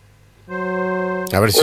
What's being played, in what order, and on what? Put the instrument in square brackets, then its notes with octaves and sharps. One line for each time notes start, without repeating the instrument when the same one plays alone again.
[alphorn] F#3 [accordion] C5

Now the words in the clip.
A ver si.